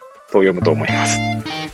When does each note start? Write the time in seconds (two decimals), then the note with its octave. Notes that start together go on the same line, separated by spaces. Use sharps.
0.62 A2
0.89 A2 D4 F5
1.46 D#4 G5